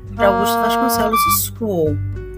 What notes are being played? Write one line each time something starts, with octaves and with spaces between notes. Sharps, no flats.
A#3
D6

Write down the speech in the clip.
para Augusto Vasconcelos School.